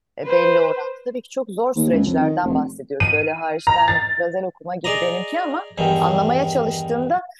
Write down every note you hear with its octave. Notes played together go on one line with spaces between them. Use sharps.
B4 C5
D#2
C#2
F2
D#3
F1
D#7
A#5
A6
G#4 D5 D#5 A#5
E2 G2 D#3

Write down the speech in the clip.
e, belli oranda. Tabii ki çok zor süreçlerden bahsediyoruz. Böyle hariçten gazel okuma gibi benimki ama anlamaya çalıştığımda